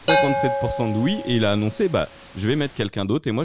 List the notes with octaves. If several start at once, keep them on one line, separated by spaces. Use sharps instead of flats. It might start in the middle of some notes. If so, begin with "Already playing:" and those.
C#5 G#5 G6